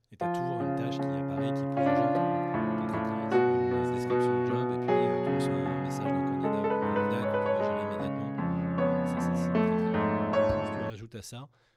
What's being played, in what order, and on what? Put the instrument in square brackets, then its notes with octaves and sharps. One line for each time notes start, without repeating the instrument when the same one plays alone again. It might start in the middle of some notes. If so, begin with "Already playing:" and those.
[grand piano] F3 F4
C#3
C#3
C#3
C#4 F4
D4
F4
F3
A2
A2
B2 F#4
B2
B2
B2
F#3 G#4
C#3
C#3
C#4
G#3 A4
A4
B4
G#2
B4
G#2 C#5
B4
C#5
G#3
C#3
F2
B3 C#5
F2
A3
G#2
G#2 C#5